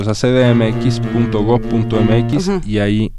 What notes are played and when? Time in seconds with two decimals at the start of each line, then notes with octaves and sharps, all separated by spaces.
0.42 B2
0.72 A#2
1.03 A2
1.63 A#2
1.93 A#2